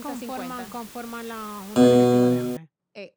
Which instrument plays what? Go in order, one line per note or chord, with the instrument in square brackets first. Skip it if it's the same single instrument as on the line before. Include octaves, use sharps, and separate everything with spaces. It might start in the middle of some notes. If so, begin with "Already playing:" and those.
[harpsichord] B2